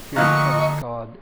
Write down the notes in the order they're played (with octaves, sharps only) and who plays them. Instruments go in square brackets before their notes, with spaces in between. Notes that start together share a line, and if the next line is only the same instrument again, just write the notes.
[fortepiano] A#1 A#2 A#5 [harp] D3 F5 F#6 [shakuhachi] D#5 [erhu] C#6